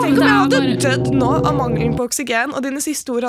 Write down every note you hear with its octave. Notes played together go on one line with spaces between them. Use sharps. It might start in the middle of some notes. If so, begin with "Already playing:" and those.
Already playing: C#3 A#4
F#2
F#2
F3
B2
B2
C#2
C#2
A#4
D#3 B4
D#3
D#2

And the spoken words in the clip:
Tenk om jeg hadde bare- dødd nå av mangelen på oksygen, og dine siste ord